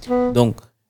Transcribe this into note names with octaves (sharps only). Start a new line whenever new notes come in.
B3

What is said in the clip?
Donc,